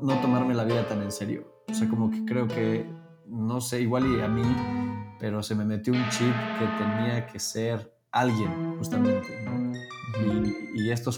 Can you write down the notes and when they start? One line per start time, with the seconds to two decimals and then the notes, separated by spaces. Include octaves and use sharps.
0.09 C2 B3 D#4 C5 A5
0.69 G#4 A4 C5 D5
1.68 A3
2.50 E3 B4
4.02 D#2 F#3 G3 B4 D#6
4.14 G4
4.43 F2 A2 D3 B3 A#4
4.57 G#2 A#4
5.95 G#3 A3
8.29 C6
8.45 E3
8.92 B3
9.05 C5
9.23 C7
9.47 B2
9.74 A#6
9.90 D6
10.14 C5
10.30 F4
10.45 C7
10.78 A6